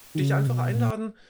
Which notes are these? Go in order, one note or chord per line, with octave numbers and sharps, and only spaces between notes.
D#3
C#3
B2
A#2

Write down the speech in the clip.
dich einfach einladen,